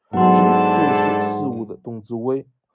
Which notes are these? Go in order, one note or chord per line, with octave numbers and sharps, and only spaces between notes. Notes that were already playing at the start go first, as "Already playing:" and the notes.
E2 G#2 F#3 B3 D4 A4 F#5 C6